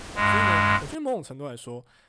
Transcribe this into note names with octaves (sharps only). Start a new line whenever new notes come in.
G2 G#3